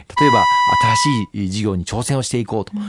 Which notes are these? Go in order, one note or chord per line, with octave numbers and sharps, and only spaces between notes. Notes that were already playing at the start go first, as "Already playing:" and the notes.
B5